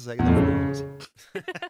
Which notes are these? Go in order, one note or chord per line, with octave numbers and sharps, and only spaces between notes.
E2
F2
C#3